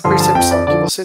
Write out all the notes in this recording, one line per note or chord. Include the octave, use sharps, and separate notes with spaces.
G2 D3 F3 C6
A5
F2 F3 G5
D5
D3 F3 D5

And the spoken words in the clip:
percepção que você